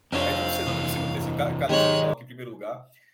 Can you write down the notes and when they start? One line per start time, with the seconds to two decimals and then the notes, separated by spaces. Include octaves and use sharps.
0.12 F1 C4 D4 F4 C#5 F5
0.67 C3 E3
1.69 B1 G#2 D#3 G#3 G4 C#5 F#6